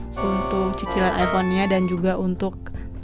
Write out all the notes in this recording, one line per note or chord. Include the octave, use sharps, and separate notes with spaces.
C3 C#5 D5 F#5
D5
F#2 F3 B5
A#4 D#5 E5 C#6
A5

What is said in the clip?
Untuk cicilan iPhone-nya dan juga untuk